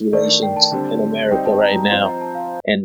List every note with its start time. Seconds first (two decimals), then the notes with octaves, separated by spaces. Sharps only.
0.13 D#3 A3 D4 D5
0.43 G5
0.56 A5
0.72 D3 G3 C4
1.31 G3 C4 D#4 G5
1.46 A5
1.61 A#5
1.75 A#5
1.90 F3 C4 F4 C5 D#5
2.05 A#5
2.21 A5
2.35 F5